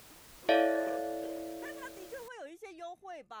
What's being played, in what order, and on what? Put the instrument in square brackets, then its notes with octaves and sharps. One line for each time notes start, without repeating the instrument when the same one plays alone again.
[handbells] E4 A4 C#5 D5 E5 F5